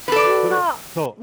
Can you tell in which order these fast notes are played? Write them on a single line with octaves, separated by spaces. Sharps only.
B4 A4 D5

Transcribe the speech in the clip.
写真がそう。